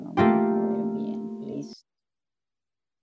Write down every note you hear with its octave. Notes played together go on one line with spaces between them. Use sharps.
A3 A#3 F4 G4